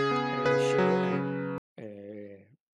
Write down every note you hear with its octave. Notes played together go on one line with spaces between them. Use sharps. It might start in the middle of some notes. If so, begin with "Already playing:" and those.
Already playing: C#3 G#4
B3
C#3 B4
F#3
C#3